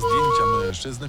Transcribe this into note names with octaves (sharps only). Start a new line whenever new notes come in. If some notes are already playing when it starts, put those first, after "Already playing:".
A#4 B5
C#6
B5
C#6